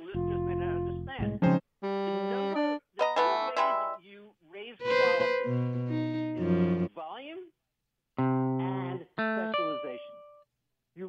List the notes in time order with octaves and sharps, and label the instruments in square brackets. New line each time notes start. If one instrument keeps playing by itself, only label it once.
[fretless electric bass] F1 [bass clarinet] F4
[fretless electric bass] C2 A2 G#3
[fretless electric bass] C#3 F#3 G#3 [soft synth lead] F3 [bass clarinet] C4 [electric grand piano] C#4 D#4 C5
[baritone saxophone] G3
D4
[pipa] B3 D#5 A#5
E3 A3 B3
E3 G3 G#3 E5
[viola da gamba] B4 C5
B2
D#4
F#2 F3
[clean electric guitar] C3
A3
D5